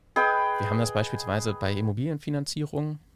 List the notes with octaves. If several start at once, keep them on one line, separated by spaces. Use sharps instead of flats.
G#4 B4 D#5 G5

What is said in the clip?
Wir haben das beispielsweise bei Immobilienfinanzierung,